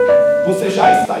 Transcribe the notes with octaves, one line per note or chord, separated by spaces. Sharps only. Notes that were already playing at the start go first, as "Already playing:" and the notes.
Already playing: B4
D5
F#5